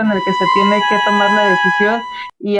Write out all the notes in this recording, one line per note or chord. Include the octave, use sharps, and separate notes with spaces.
B5
C6
G#5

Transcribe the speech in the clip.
en el que se tiene que tomar la decisión. Y